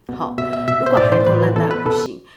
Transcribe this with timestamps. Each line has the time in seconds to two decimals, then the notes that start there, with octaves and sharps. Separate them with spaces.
0.09 B2
0.38 B2 E5
0.53 E5
0.68 B2 E5
0.86 C5
0.97 A2 D5
1.12 E3 C5
1.27 A2 B4
1.41 E3
1.56 B2 A4
1.71 B4
1.86 B2 A4